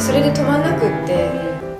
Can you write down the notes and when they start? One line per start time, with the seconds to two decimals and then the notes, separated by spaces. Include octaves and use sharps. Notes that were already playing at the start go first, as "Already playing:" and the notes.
Already playing: G2 A3
0.10 D#3
0.28 D#3
0.45 E3
0.63 C#3
0.80 E3
0.99 E3
1.15 C4
1.33 C4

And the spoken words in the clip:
それで止まんなくって